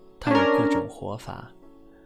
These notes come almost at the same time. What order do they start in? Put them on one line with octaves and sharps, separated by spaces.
D4 C#4 A#4